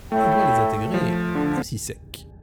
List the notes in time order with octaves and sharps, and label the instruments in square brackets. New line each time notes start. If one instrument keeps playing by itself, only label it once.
[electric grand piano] A3 [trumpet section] E4 A4 C#5 E5 G5
[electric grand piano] F3
D3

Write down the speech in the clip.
et doit les intégrer aussi sec.